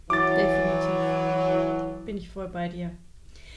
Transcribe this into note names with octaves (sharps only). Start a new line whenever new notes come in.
E3 F#3 D6 A6